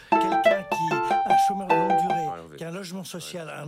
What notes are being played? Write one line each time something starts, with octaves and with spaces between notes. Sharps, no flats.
E4 A4 A5
G5
E5
D5
A5
F4 A4 A5
G5
G5
E4 G4 B4 A5
G5
G5